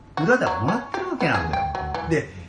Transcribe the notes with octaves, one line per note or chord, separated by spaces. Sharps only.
F#4
F#3
C#4
G4
B3
G#4
G5
F#3
E3